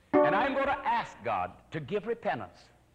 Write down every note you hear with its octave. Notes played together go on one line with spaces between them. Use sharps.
D4 F#4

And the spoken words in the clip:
and I'm going to ask God to give repentance